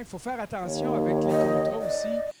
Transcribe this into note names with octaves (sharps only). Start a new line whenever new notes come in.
D#2 C#5
D#5
D5 D#5